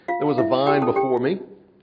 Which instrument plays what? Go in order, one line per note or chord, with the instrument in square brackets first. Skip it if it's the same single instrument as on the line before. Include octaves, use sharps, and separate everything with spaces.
[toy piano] F4 F5
E4 E5
G4 G5
A4 A5
G4 G5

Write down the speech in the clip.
there was a vine before me,